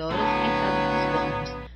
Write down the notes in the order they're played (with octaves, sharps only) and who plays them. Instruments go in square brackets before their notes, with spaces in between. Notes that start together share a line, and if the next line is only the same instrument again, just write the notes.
[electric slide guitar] A2 D3 [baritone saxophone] F#3 [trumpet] B3 [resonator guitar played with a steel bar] A4